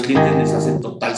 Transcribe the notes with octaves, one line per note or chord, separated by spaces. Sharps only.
G#1 D#3 G4 G#4 G#5 A#5